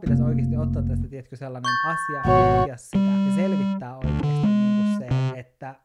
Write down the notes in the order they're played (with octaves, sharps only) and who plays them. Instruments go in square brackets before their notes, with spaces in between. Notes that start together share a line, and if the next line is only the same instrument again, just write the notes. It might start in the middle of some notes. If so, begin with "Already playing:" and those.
[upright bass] F1 A#3
[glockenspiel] C#6 G6 A6
[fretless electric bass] G#1 B2 [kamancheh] F#4 C#5
[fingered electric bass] G3
D2
D3
G#3
C3